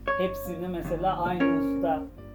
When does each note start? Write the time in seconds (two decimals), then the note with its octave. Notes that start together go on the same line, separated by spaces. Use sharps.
0.08 C#5
0.85 D#2 D#3
1.40 C#4 A#4 C#5